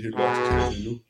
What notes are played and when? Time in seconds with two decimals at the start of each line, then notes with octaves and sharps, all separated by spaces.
0.15 B2 F#4 G#4 B4
0.51 G1 E2 G6